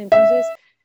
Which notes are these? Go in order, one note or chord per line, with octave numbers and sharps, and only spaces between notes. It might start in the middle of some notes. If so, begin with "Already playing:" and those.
E5